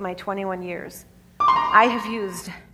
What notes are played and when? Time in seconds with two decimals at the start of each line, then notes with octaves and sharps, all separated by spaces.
1.40 D6
1.48 C6
1.56 A#5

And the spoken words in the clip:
my 21 years. I have used